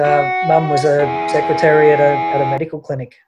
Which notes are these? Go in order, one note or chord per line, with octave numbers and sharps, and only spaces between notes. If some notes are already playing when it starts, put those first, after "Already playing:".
F#4
E4 G#4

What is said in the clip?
uh, mum was a secretary at a at a medical clinic.